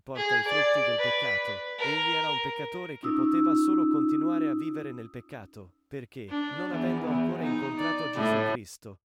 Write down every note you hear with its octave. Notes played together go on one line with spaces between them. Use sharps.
G#4
D5
B4
A#4
C#4 D#4 F4 D#6 E6
D4
E2
E2
D#4
D5
A2